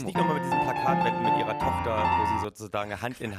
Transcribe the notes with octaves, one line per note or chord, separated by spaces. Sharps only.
F3 A#5
D3 A5
G#5
F3
A5
D3 A5
F2 A#5
F2 A#5
A5
A#5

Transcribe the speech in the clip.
jetzt nicht nochmal mit diesem Plakat wenden mit ihrer Tochter, wo sie sozusagen Hand in